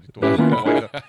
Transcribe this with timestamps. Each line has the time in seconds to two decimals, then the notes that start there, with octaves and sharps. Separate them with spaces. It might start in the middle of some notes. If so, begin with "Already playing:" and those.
0.22 C#4 E4 G4 B4
0.38 D#3 A#3 B3 C#4 E4 F4
0.53 B5
0.66 D4 E4 F4 G#4 A#4 D#5